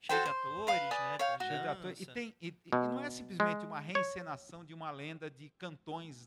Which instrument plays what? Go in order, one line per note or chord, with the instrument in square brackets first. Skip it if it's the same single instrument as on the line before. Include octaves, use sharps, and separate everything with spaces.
[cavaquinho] F#4 A4 C5 G5
C5
B4 F5
B4 D5 G#5 D#6
C#5 F5 G5
F#4
[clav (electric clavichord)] B2
G#3
C#5